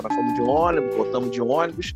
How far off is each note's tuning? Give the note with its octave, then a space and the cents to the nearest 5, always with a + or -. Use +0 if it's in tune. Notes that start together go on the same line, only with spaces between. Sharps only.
D4 +0 A5 -30
G4 +0 B4 +0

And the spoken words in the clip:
Nós fomos de ônibus, voltamos de ônibus.